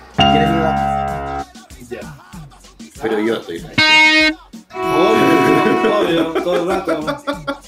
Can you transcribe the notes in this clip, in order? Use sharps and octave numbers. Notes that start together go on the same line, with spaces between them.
C#2 F5 F7
D#4
E4 F#4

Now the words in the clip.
tiene mi edad, Ya. pero yo estoy regio. Obvio, obvio, todo el rato.